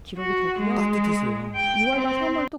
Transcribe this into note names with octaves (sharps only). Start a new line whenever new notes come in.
F#4
G#3
G5
C4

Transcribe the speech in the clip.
기록이 되고요. 따뜻했어요. 2월과 3월도